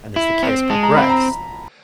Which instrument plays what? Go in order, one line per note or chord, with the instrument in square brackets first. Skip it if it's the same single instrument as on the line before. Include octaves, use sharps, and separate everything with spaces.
[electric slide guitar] E4
C4
[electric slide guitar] G#3 [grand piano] A5
[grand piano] A#5
[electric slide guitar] C4 [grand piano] B5
[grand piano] A#5